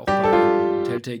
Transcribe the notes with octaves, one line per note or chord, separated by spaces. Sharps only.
G3 G4
A4
F4